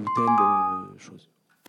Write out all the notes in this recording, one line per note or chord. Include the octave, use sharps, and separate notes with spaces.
C6
D6
G#5
D#6